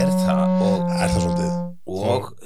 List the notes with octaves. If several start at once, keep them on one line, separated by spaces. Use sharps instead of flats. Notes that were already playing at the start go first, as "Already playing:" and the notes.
Already playing: F#3
F3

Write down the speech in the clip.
Er það og, Er það svolítið? og